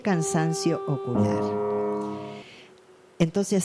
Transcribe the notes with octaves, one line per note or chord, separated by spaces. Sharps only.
G4
G#2 C#3